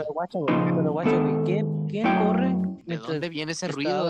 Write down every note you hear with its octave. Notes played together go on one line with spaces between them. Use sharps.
A#2 C#3 F3 D#4 B4 C6
D#2 G#2 B3 A4
F#2 A3 E4 C#5 G5